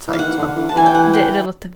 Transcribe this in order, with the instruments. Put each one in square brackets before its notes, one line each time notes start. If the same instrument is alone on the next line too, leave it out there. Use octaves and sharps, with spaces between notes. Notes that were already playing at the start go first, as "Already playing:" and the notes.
[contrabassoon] E3
[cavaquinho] F5
[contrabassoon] D#3 [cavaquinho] F#5
[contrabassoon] D3
E3
[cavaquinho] A5
[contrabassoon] E3 [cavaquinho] G#5
[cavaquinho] G5
F#5
G5